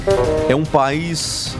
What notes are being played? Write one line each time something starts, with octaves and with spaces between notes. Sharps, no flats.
G3
B2
D#3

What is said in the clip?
É um país